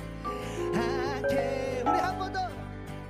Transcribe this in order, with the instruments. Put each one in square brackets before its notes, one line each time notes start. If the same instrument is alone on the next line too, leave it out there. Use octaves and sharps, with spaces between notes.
[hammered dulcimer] B3 G#4 C5 [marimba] D6
[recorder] F4
[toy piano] C#5
[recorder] B4 [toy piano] F5
[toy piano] D4 E5 G#5 [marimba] F#5 A5 E6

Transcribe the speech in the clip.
않게. 우리 한 번 더.